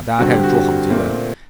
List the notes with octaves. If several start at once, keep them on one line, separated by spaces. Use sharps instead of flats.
G2 D3 G3 C4 F#4
G4
F#4
G4
A#2 A3 C4